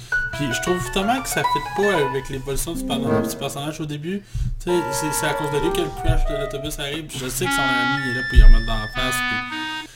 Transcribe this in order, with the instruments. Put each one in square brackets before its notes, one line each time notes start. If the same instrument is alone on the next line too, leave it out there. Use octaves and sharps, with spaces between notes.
[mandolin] F#6
E4
F#5
F#4
A5
F5
D6
F#5
B5
G#5
A5
B4
[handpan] G3 C4
A#3 G#4
[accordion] A2 D#3
[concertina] A#4 A5 B5 [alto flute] C#5
[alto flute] C#5
G4
F#5
[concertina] D#5 [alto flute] E5
[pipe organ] C#4
A6
B3
D#4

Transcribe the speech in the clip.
Puis je trouve tellement que ça fit pas avec l'évolution du, du personnage au début. Tu sais, c'est- c'est à cause de lui que le crash de l'autobus arrive. Puis je sais que son ami il est là pour y remettre dans la face. Puis...